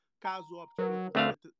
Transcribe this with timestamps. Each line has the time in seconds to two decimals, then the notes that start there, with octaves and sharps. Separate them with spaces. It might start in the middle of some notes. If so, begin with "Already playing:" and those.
0.25 A#5
0.78 F#3 A#4 B4
1.15 D2 A3 C4 A4 B4 F5 B5